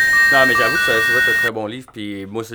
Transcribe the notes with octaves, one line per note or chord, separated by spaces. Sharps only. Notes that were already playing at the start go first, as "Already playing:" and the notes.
Already playing: G6 A#6
D6
G6
D6
F#6
D6
F#6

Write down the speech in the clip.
Non, mais j'avoue que ça, ça doit être un très bon livre, puis moi, c'est